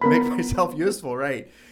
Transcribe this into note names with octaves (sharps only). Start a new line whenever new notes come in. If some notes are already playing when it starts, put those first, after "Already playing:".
B3 A#4 B5